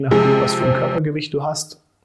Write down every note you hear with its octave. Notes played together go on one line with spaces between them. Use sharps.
C3 F3 G#3 G#4
C5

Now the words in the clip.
nachdem, was für ein Körpergewicht du hast.